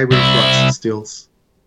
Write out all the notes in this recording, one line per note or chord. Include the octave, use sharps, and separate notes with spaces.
C2 E4